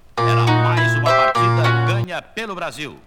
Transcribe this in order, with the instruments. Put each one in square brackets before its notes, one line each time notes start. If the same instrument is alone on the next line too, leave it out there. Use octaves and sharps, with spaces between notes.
[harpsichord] A#2 [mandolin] A#3
[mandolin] D#4 F#4
E4
G4 C5 E5
[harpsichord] A#2 [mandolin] A#3
[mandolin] C#4 F#4